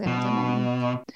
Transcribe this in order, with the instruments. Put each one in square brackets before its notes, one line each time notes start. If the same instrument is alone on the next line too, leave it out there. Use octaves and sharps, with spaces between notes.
[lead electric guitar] B2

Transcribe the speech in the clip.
en ese momento.